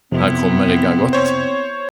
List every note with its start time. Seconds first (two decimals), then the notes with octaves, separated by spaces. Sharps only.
0.12 F2 C3 B3 C4 E4
1.13 C5 C#5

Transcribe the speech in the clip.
Her har krumme rygger gått.